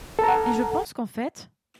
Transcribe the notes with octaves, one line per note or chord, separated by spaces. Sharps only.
A4 F#5 A#5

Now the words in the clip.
Et je pense qu'en fait,